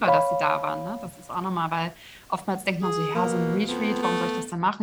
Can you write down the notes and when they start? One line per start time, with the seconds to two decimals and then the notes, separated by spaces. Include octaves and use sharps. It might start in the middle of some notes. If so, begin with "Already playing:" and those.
0.07 C#5 F5 B5
2.82 G#4
3.15 B2 A#3
3.67 F2 B3
4.02 A3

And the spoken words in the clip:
war, dass sie da waren. Ne? Das ist auch nochmal, weil oftmals denkt man so, ja, so ein Retreat, warum soll ich das dann machen?